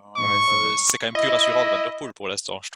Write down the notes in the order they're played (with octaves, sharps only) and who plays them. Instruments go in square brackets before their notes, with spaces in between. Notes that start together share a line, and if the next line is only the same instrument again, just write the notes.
[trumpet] C#6
[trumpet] E4 [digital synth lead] D#5